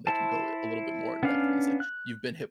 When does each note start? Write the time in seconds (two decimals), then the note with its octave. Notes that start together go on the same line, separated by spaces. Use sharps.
0.07 E4 C5 A5
1.23 B3 C#4 D4 F5
1.80 F#6